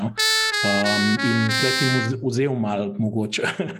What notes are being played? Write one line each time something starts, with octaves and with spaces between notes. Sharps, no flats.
A4
G#4
F#4
C#4
C4